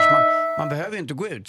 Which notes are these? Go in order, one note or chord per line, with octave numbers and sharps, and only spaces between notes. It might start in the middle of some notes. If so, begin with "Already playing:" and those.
Already playing: D#4 E5